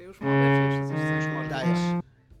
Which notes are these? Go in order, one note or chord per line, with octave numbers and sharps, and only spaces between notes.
C#3
D#3
F3